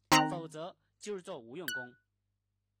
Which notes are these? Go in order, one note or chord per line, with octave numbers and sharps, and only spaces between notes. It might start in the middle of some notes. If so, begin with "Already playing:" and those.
D#3 C4 G5 A#5 F#6
F#6